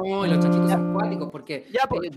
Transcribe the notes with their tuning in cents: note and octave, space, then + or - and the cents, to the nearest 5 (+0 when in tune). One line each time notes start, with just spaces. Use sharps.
F3 +0 D4 +5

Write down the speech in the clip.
No, los chanchitos son cuáticos porque pues.